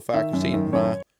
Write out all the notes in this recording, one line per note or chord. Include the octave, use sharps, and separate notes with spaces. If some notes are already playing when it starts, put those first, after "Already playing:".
D#3 E5
F#2
D#3
F#2 C#5